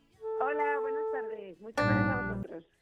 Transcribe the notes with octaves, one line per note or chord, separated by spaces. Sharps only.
A4
A#1 G#2 G3 D4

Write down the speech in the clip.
Hola, buenas tardes. Muchas gracias a vosotros.